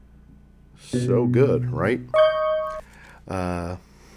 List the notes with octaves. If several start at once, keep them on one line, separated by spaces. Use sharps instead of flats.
B2
D#5 C#6 G6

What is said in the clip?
so good, right? Uh,